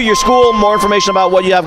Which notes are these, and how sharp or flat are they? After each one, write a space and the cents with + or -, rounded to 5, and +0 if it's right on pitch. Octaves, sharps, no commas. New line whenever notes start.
C6 +0